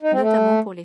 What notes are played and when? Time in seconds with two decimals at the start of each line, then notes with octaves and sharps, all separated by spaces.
0.02 D#4
0.12 C4
0.22 A3